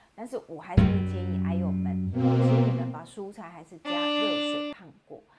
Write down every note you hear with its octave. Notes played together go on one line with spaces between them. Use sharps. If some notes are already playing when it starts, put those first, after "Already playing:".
F#2 F#3 G3
B2 A#3 C4
D4